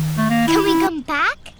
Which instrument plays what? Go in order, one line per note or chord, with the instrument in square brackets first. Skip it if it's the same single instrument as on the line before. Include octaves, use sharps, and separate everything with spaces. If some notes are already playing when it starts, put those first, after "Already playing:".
Already playing: [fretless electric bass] D#3
[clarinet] A3
A#3
E4
E4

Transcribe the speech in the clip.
Can we come back?